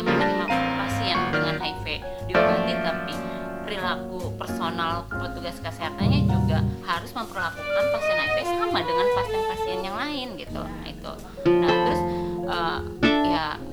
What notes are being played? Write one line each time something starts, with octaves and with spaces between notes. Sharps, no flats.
C#3 F3 G3 A#3 F4 A#4
G3 D4 A5 A#6
A1 C4 F5 A#5 D#7
G1 C#6
D#3 D5 F6
F3 A3 D5 E5
D#2 A2 C3 G3
D5
D#5
F4
B4
A4
F3
A4 C5 B5
D4 A4 E5 D6